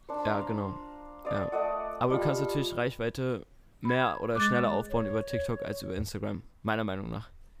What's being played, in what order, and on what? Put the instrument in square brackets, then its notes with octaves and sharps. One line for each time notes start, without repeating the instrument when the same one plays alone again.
[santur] D4 C5
C5 F5 A#5
D5 F5 D#6
A3 D5 D#5 F#5
G3 F4 B5
[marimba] B5 G#6
[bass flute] G#3 [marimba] D6 F#6 A6
[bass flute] C#5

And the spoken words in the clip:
Ja, genau. Ja. Aber du kannst natürlich Reichweite mehr oder schneller aufbauen über TikTok als über Instagram, meiner Meinung nach.